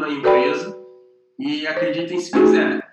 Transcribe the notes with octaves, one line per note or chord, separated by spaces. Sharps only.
F#4 A4 B4 D5 G5 B5
C5
A3 C#4 D#4 F4 F#4 G#4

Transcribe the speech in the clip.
na empresa, e acreditem se quiser,